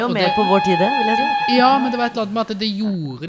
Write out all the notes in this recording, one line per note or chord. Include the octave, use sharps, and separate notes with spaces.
G#5 A5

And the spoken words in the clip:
jo mer det, på vår tid, vil jeg si. ja, men det var et eller annet med at det gjorde